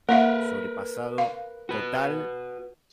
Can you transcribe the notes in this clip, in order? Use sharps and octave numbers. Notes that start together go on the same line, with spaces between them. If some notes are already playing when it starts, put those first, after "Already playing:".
A#3 A#4 B4 E5 F5
F5
F#4 B4